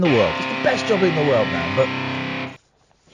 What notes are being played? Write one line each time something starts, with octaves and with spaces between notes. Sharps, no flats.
G2 C3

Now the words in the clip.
the world. It's the best job in the world, man. But